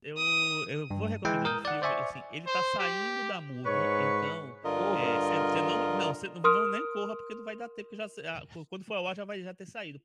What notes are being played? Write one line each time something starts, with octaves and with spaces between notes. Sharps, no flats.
D#6
G2
E3 G#3 G5
A#4 D#6 G6
D5 F#5
C5 D5 E5 G#5 C#6
C5
G4
G#2 B4 C#5 C#6
G2 D3 F4 A#4 D#5
A#4 C6 D#6 F6 D7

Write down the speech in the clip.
Eu, eu vou recomendar um filme, assim, ele tá saindo da MUBI, então... Corra. Você é, não, não, cê não, não, nem corra, porque não vai dar tempo, porque já, quando for ao ar já vai já ter saído.